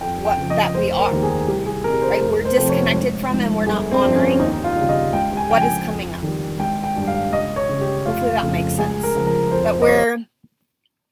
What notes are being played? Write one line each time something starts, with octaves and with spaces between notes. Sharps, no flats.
F2 G5
G5
C#3 F3
D#5
F1 C5
A#4
D#2 D#3 G3
G#4
C2 G4
G#4
C3 G3 A#4
C5
F1 A#4
C5
F2 C3 F3
C#5
G#1
G#2 F3
G1 G#4
C4
G2 F3
C#4
D#2 D#4
F4
C#3 G3
D#5
C#2 G5
G#5
C#3 F3 G5
G#5
F2
D#3 G3
G#1 G5
G5
G2 G3
F5
C#2 D#5
C#5
C#3 G3
G4
F1 F4
F2 C#3 F3
C#2 G#4
A#4
C#3 F3
A#4
F2 C5
D#5
G3 C#5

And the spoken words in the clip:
what that we are. Right? We're disconnected from and we're not honoring what is coming up. Hopefully that makes sense. That we're